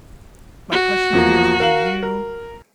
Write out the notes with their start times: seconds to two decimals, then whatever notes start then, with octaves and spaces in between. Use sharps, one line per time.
0.72 F#4
1.13 E2 F3 A#3
1.60 A#4 F5 F#7
2.03 A#4